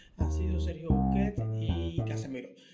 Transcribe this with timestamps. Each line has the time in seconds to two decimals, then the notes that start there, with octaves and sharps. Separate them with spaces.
0.21 D#2
0.90 C2
1.38 A2
1.69 E2
1.98 A2